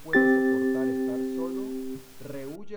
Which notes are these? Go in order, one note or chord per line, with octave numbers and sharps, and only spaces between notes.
C4 G4 A6